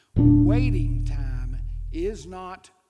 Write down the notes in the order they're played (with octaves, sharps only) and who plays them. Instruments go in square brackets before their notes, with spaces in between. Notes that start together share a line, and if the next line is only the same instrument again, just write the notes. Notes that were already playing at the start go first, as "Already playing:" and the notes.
[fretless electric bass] E1 A#2 C4 D4